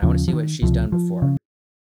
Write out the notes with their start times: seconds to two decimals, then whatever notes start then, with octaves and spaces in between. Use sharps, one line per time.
0.02 D#2 C#3 F3
0.28 F3
0.33 D#3
0.62 C#2 C3 F3
0.92 F3
1.22 C#3